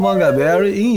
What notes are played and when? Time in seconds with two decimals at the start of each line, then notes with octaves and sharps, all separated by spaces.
0.02 F5
0.14 D5
0.25 C#5
0.37 B4
0.50 A4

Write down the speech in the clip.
Mangaberry. E em